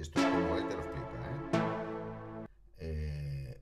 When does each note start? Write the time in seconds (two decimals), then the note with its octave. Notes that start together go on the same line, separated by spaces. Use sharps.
0.16 F3 C#4 E4 A4
1.53 A2 E3 A3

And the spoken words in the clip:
esto es como él te lo explica. ¿eh? ¿eh?